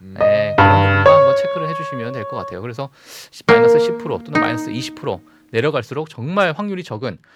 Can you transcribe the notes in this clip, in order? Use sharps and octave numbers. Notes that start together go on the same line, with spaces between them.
D#5
G2
C#5
A#3
D#4